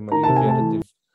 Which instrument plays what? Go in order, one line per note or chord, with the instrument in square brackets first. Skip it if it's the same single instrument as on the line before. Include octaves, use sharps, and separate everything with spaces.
[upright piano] D#3 A#5
C3 A5
G#5
A3 A5
E3